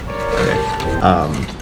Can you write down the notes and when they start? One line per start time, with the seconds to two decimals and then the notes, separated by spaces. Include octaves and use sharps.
0.07 A#4 C#5 D5
0.32 G3 A#4
0.49 G4 A5
0.84 E2 G#3 C5 G5